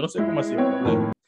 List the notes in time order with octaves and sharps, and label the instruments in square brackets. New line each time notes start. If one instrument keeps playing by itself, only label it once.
[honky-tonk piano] G#3 E4
B3 C4 C#5
A2 D#3 F3 A#3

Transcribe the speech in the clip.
no sé cómo hacían para hablar.